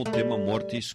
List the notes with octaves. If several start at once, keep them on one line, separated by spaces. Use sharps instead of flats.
A3
G3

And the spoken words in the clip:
o tema Mortes